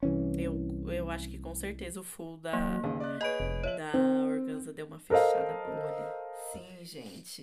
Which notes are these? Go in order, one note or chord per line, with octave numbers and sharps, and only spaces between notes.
C2 E3 C#4
F#3 A#3
A1 D#2 C#3
D5 D#5 F#6
G#4 B4 C#5 D#5 D7
F1
F3 C#5 E5 F#7
C4
A4 A#4 C5 D#5 F5